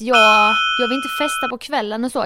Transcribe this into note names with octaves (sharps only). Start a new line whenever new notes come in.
E6 F#6 D#7 E7 G7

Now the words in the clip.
jag, jag vill inte festa på kvällen och så.